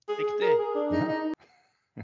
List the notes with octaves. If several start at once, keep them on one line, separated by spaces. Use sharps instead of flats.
G#4
G#4
A#4
G#4
D4
D#4
D#4